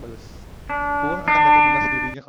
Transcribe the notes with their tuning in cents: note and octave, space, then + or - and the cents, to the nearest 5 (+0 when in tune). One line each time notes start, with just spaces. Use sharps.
D4 -25
D4 +25